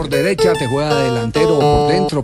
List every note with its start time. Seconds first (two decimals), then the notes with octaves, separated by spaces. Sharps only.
0.13 B4
0.39 A4
0.55 A5
0.90 A#3
1.35 A3
1.61 D3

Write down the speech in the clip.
por derecha, te juega de delantero o por dentro.